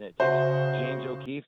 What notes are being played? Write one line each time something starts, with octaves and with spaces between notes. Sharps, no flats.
C#3 F#4 C5 E5